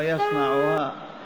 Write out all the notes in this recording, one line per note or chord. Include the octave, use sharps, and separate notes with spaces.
G#4